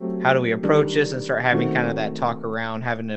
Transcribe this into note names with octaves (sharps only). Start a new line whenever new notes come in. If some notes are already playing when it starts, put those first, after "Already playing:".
Already playing: F#3 A3 C4 G4
D#3 G3 D4
D#3 A3 C4 F#4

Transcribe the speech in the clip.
how do we approach this and start having kind of that talk around having an